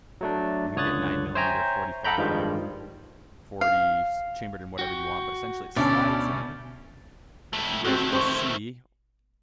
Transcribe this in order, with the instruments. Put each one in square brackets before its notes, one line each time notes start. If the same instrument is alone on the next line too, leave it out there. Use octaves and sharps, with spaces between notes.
[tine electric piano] F#3 A3 D4
C#2 D3 C#5 D#6 F#6 A6
C5 C#5 E5 G5 G#5 A#5
A4 F#5 G5 A#5 B5 G6
G2 D#3 F3 G3 G#3
[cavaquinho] F5
[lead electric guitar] F#4 G5
[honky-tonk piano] D2 C#4 A5 [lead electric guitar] B2 [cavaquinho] D5
[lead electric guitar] F2 A3
[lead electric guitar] D#3 A3 [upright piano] C4 F#4
[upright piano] C4 C5 C#6